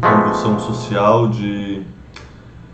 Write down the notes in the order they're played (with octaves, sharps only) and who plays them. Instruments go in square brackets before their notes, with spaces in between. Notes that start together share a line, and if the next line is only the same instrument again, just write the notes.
[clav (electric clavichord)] F3 G#3 A3 B3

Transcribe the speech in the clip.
convulsão social, de